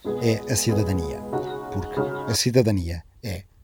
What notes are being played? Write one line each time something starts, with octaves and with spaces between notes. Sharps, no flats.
C#2 B2 G#3 B3 G#4
C#2 B2 G#3 B3 G#4
C#3 G#3 D#4 F#4
C#3 G#3 D#4 F#4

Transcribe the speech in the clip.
é a cidadania. Porque a cidadania é